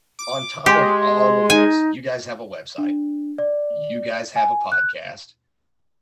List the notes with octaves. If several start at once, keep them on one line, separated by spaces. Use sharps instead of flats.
D6
G#3 G4 C6
D#4 G#5
D4
D5
G#5
F#6